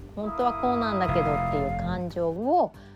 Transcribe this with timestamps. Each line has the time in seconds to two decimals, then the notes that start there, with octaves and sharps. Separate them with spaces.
0.23 A#3 E4 D#6
1.08 F1 F5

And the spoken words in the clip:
本当はこうなんだけどっていう感情を